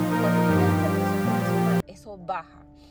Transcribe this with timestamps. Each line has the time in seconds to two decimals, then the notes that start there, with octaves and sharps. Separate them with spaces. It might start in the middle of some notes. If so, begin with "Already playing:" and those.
Already playing: A#2 F3 D#4
0.11 A#4
0.49 G2 F3 G4
1.24 A#2 F3